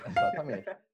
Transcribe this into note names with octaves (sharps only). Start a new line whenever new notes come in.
F5